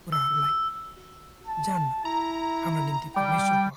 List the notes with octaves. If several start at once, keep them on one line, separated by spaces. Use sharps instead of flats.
E6
A5
E4 A#5
G3 G5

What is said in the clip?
कुराहरूलाई जान्न हाम्रो निम्ति परमेश्वरको